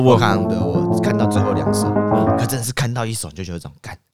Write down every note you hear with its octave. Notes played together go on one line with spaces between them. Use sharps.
F3
A2
A3
A1
F3
A2
G#3
G#2
G#1
G#1
G#3
G#2
G#3
A2
A1